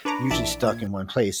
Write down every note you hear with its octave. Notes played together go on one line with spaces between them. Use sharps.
D4 B4 C#5 A#5 D6
A#1 E3 D5 E5 A5 D7
A#2 G#6